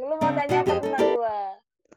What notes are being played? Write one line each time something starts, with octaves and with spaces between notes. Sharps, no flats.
C#3 C4 D4
B2 B3 C#4 F#4 F#5
F2 G4 G#4 C5 D#5
D#4 A4
D4 E4 G4 A4 A#4 D5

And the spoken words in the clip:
Lu mau tanya apa tentang gue?